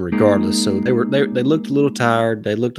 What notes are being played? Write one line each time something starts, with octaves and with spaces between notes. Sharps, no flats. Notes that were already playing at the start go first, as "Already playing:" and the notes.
G#3 A#3 D#4 G#4 A#4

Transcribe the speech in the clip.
regardless. So they were they they looked a little tired. They looked